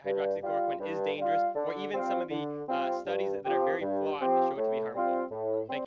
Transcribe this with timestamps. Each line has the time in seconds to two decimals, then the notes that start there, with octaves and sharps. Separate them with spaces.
0.06 G2
0.43 G3 F4
0.80 G2
1.18 G3 F4
1.55 D3
1.93 G3 C4 F4
2.30 D3
2.68 G3 C4 F4
3.06 G2
3.44 F3 C4 G4
3.81 G2
4.19 F3 C4 G4
4.57 A2
4.94 G3 C4 F4
5.31 A2
5.69 G3 C4